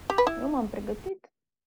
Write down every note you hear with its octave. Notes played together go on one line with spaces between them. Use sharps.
G4
B4
E4